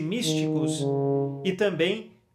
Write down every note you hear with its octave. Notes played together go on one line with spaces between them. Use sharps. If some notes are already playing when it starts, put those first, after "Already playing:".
D#3
C#3